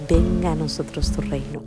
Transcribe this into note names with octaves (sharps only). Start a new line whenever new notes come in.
A3
G#3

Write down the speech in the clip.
Venga a nosotros tu reino.